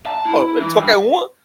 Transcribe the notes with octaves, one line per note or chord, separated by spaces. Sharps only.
A5
E4
E3
G2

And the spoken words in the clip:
Ó, ele disse qualquer uma.